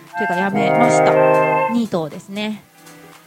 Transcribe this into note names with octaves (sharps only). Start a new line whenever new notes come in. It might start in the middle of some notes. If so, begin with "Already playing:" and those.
F5 A5 G6
C3 D#3 F5 F#5
C5 A5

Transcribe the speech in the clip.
というか辞めました。2頭ですね。